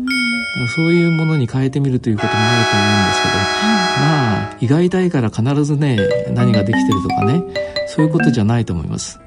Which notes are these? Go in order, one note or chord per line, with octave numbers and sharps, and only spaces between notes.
F6 C#7
G#2 F#4 E5 G#5
B4
D5
G3
D5
C4
C#6
F#5
G4
D5
D5
D#3
A#3